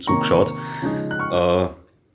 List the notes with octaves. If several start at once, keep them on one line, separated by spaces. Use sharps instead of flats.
C3 D#3 A#3 C#4 A#5 C#6
C#3 F3 G#3 D#4
F#6
C#6 F6